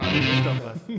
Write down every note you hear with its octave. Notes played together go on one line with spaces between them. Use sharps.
F#2
D3
C3